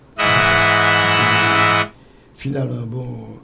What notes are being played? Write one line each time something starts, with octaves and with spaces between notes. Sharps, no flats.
G#2 E3 E4 D#5 E5 F#5